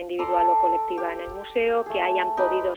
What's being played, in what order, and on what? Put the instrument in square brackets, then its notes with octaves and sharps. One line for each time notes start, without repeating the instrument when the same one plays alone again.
[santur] A4 D5 A#5 C6
G4
A3 G#4
D#4 G4 B4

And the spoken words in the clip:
individual o colectiva en el museo, que hayan podido